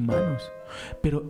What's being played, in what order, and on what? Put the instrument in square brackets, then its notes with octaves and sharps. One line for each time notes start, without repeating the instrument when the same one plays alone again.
[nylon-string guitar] C5 D#5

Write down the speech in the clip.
manos. Pero